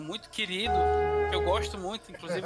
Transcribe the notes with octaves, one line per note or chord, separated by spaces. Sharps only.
D#2 G#4 F#5